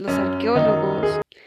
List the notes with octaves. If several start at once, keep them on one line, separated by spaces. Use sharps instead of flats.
F#2 C#4
D#3 F#3 D#4
G#4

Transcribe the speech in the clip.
los arqueólogos